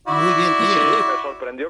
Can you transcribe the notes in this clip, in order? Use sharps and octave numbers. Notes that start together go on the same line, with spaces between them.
E4 F#4 D5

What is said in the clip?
muy bien. Oye, Sí, me sorprendió